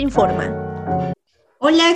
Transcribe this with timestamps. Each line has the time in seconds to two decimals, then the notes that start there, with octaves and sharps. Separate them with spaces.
0.15 F#2 D#3 F#3 A3 F#5
0.87 F2 C#3 F#3 F#5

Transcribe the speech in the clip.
Informa. Hola,